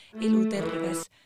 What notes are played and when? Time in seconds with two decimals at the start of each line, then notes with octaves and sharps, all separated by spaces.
0.16 A3
0.59 E3